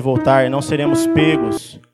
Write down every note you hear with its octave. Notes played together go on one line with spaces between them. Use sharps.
D#4
E4
G4